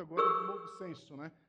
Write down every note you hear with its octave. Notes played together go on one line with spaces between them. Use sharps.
G4 G#4 A#4 C#6 E6